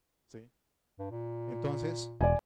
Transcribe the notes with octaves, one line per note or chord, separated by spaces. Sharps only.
G2
A#2
E1 D5 G#5